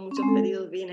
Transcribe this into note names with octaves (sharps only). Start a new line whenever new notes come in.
C#4
C4
G#3
A4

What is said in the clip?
muchos pedidos, viene